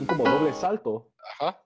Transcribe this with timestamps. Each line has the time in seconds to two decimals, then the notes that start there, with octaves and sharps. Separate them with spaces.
0.09 B4
0.25 D#3 G#3 C#4 B4